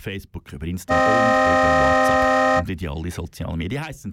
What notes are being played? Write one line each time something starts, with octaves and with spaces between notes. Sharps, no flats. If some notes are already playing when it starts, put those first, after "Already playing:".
C4 D#5